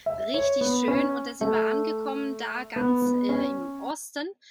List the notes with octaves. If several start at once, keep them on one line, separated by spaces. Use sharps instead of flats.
E5
C#5
B3
C#4
A3
B3
B3
C#4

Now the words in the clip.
richtig schön. Und da sind wir angekommen, da ganz äh, im Osten.